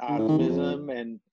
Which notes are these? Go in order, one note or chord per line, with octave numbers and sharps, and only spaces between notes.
D3
A2
D#3
E2
F2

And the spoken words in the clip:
optimism and,